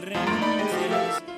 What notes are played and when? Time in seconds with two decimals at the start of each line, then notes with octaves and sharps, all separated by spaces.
0.14 E2 F3 F4
0.26 G2 A#3 A#5 C6 A6 D7
0.41 D#4 D5 B5
0.59 G#3 G4 D#5
0.72 F3 A3 F#4 G4
0.90 G4 A4 A#4 E5 F5 E6